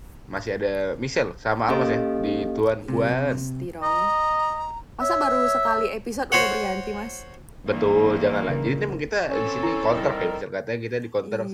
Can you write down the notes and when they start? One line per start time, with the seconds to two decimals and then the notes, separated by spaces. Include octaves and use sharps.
1.68 A#3 C#4 G4 A4 D#5 F5
2.88 C3
3.83 D#5 A#5
5.01 C#5 E5
6.32 F#4 C5 C#5 F#5
7.67 G2 E3 A#3
8.49 C#3 A#4
9.29 E3 C4 C#4 A4
9.63 E4
9.92 D#3 G3 A#4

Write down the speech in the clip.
Masih ada Michelle sama Almas ya di Tuan Iya, Puan. pasti dong. Masa baru sekali episode udah berganti, Mas? Betul, janganlah. Jadi emang kita di sini kontrak ya, bisa katanya kita di kontrak Iya.